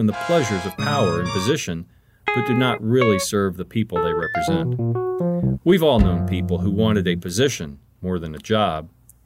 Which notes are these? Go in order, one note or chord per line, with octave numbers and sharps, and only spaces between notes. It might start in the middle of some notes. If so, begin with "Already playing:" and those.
A#3 E4 C5 F5 G#5
A2 C#3 G#3 A#3 C#5 D#6
A#5 D6
G#4
C#5
A4
A6
F5
E3
B2
A#2
F#4
F3
C2
F#2 F3